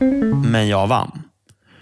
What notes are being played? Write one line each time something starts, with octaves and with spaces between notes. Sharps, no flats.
C4
C#4
A3
C#3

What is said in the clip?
Men jag vann.